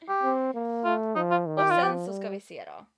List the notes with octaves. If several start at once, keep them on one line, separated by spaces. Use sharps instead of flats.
G4
C4
A#3
A3 F4
F3 D#4
F4
D#3
G4
F4
F3
G4
G3